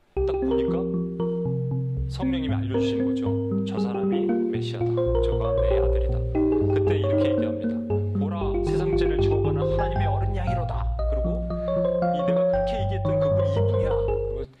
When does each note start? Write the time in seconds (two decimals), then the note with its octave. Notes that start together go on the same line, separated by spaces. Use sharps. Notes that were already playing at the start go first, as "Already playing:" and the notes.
0.17 C2 G4
0.34 G4
0.42 C4
0.51 A#4
0.68 F3
0.94 F3
1.20 F3 A#4
1.45 C3
1.71 C3
1.97 C2
2.22 C4
2.49 G#2
2.74 C4 A#4
3.00 C4
3.26 G#2 A#4
3.51 G3
3.77 G3 G#4
3.94 G4
4.03 G3
4.12 F4
4.29 A#3 F4
4.55 A#2
4.81 A#2 F4
4.97 C5
5.06 A#1
5.15 A#4
5.32 A#2 A#4
5.45 C#5
5.58 A#1 C5
5.71 G4
5.84 A#1
6.09 A#2
6.35 D#4 G4
6.52 G#4
6.61 G2
6.70 G4
6.87 G2 G#4
7.04 C#5
7.13 D#4
7.21 C5
7.38 A#3
7.64 A#3
7.90 G2 G#4
8.15 G3
8.41 G#1 G4
8.54 F4
8.67 D#3 G4
8.80 G4
8.93 G#1 F4
9.06 F4
9.19 G2 G4
9.31 G4
9.44 D#3 G#4
9.62 C5
9.70 G#1
9.79 G#5
9.96 G2 G5
10.22 G#1
10.47 A#2 F5
10.73 A#1
10.99 A#1 D#5
11.25 F3
11.50 F3 D#5
11.68 C#5
11.76 F3
11.85 C5
12.02 F3 F5
12.19 C#5
12.28 F3
12.36 C#5
12.53 G1 G5
12.79 G2
13.05 D#3 C#5
13.22 C#5
13.31 G2
13.39 C5
13.56 G2 A#4
13.74 C5
13.82 G1
13.91 A#4
14.08 G1 G#4